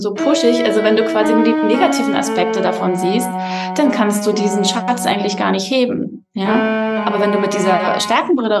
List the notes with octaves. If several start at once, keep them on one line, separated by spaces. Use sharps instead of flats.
E4
D#4
C#4
A3
F#3
G#3
F#3
A3
G#3
G#3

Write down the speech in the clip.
so pushig. Also wenn du quasi nur die negativen Aspekte davon siehst, dann kannst du diesen Schatz eigentlich gar nicht heben, ja. Aber wenn du mit dieser Stärkenbrille